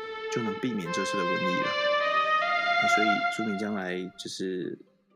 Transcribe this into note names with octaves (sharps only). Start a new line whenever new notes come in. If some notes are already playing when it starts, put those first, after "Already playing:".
Already playing: A4
C5
D5
D#5
F5